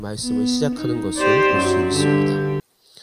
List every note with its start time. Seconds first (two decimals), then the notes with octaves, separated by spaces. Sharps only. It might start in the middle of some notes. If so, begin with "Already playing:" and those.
0.22 B3
0.75 D#4
1.17 G4 C5 D5
1.53 F#2 F#3
1.92 G2 D3 G4